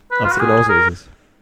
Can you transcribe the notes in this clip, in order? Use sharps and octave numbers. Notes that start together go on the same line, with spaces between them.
B4
F4
F#4
G#4
A#4